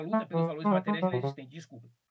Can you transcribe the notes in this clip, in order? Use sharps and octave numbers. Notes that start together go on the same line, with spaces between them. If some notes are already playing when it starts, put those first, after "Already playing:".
A3
E3
G#3
F#3
G#3
F#3
B2
C#3